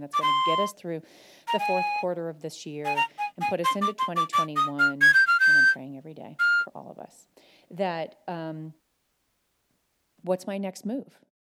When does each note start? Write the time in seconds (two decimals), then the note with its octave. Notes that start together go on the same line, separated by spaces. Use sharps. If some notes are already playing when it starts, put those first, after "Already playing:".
0.14 D6
0.22 C6
1.48 A#5
1.59 G#5
2.85 G#5
2.96 A#5
3.19 G#5
3.41 G#5
3.64 C6
3.82 D6
3.99 C6
4.16 D6
4.33 D6
4.56 D#6
4.79 F6
5.01 G#6
5.14 G6
5.27 F6
5.40 G6
6.40 F6